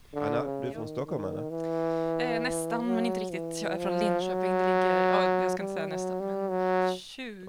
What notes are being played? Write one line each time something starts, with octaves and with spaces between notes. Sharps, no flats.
D3
C#3
D#3
D#3
E3
F#3
E3
F3
F#3
G3
F#3
G3
F#3